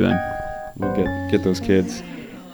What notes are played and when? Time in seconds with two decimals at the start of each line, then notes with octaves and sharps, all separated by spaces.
0.11 D#5 F#5 G5 G#6
0.82 A1 G3 B3 B4 C5 F#5
1.06 F#2 C#4 A6
1.61 A#3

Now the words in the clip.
Then we'll get get those kids.